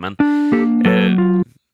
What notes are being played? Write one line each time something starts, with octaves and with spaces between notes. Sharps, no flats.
D4
A#3 G4 A4
F#3 A4 B4
F4